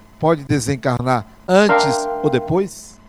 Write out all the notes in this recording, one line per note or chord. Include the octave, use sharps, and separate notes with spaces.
D4 A#4 E5 F5 G5 C6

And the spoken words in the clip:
pode desencarnar antes ou depois?